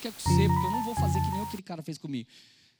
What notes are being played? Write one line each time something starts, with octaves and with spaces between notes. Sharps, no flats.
F2 C#3 F3 A#5
A#5
B5
A#5
A5
F2 C#3 F3 G#5
A5
A#5